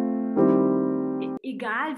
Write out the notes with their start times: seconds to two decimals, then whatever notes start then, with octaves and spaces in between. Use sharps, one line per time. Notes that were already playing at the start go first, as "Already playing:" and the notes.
Already playing: A3 C4 F4
0.36 D#3 G3 C4 E4 G4